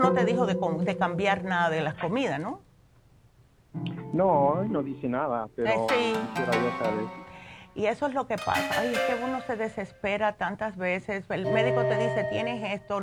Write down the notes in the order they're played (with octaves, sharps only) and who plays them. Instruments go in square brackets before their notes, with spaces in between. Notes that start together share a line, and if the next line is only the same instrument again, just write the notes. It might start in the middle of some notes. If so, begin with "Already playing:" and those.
[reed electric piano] F3 F#3 B4 C5
[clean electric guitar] B2 D3 E3 F3
C2 A4
F2 F#4
D#2 C3 E3 F#3 D4
A2 C3 A3 A5
D4 F#4 A4
[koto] A3 B3 E4 D#5
G3
F3 G5
C4 F#4 G4 B4 C#5
F#3
[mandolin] D#5 D#6
[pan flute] C#4
D5
[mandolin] C4 F4 D5 [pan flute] C5
[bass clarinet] C3 [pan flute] D#5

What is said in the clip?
no te dijo de, cambiar nada de las comidas, ¿no? No, no dice nada, pero eh, quisiera yo saber. Y eso es lo que pasa. Ay, es que uno se desespera tantas veces. El médico te dice, tienes esto,